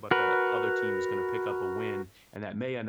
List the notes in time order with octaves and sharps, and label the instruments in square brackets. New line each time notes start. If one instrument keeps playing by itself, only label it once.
[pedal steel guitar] F#4 A#4 B4